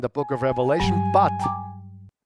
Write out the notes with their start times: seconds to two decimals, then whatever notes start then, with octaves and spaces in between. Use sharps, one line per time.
0.20 G#5
0.80 G2 F#3 G3
1.39 G5 A#5 D6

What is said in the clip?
the book of Revelation. But